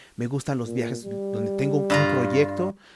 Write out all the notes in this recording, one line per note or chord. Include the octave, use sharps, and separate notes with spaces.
A#2
G3
G2 F4 A#5